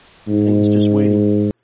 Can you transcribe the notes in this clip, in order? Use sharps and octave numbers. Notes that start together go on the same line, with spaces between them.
G#2